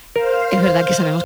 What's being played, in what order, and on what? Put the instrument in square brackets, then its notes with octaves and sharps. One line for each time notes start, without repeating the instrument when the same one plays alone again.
[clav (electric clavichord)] A#4 [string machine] C5 F5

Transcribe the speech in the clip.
Es verdad que sabemos